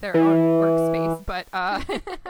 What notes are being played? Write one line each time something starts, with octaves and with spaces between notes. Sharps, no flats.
E3